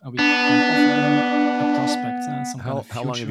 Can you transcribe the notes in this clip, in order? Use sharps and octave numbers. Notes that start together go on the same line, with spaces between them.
B3 D4